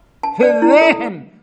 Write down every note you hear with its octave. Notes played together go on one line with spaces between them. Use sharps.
A5
D5
E4
A4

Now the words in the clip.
في الذهن.